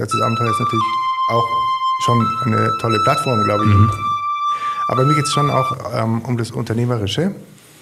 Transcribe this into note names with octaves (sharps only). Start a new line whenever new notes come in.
E6
D6
D6
C6
E6
E6
E6
D6
E6
D6